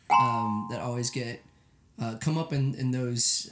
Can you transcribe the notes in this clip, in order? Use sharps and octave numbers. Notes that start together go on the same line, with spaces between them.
F#5 G#5 A#5 C6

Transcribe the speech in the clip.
um, that always get uh, come up in in those.